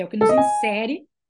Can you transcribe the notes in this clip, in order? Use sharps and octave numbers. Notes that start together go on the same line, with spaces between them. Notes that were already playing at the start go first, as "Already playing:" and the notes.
A4
D#5
G#5